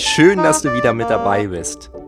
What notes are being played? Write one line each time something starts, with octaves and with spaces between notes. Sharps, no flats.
A5
D#4
D5
A#3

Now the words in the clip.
schön, dass du wieder mit dabei bist.